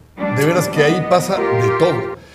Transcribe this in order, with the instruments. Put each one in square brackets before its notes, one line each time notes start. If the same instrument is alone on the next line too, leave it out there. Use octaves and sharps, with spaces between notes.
[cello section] G3 D4
B3 D#5
F4 G4 A#4